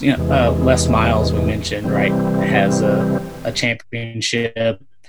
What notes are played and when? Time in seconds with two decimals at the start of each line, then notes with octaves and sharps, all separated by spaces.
0.17 E2 C3 E3 G#3
1.84 C3 E3 G3 C4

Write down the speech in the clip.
You know, uh, Les Miles we mentioned right has a a championship,